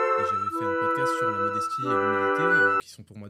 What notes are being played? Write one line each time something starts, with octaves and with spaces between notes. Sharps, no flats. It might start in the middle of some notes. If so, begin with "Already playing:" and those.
Already playing: F#4 A4 C5 E6
E4 B4 E6
D4 G4 B4
F#6
E6